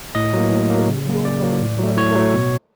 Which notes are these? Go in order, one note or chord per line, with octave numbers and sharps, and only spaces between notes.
A2 D#5
F#3 A#3
A2
F#3 A#3
C#3
F#3 A#3
C#3 D5
F#3 A#3
A2
F#3 A3
A2 C#5
F#3 A3
B2